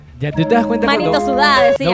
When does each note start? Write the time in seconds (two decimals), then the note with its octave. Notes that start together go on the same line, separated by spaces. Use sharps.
0.32 G#3 D#4 C#5
0.94 G#3 F4 G#4 F5
1.57 C#5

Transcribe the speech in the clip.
Ya tú te das cuenta Manito cuando... sudada, decíamos.